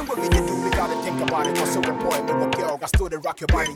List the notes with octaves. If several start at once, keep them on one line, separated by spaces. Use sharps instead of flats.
F3 A#4
C3
A#4
A3
C3
F3 A4
C3 A#4
A3 A#4
C3 A#4 C5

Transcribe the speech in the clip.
Gotta think about it. Cause so the boy, me what girl, got still the rock your body.